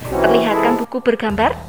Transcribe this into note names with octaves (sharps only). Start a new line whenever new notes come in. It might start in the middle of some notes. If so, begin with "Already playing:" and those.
E3 F#3 C4 C#4 F#4
C3 E3 G#3 E4 G#4 A4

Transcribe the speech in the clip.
perlihatkan buku bergambar